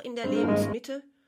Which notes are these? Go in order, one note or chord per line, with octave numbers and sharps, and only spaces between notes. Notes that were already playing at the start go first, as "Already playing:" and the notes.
G2 C4
A#3
G#1 G#3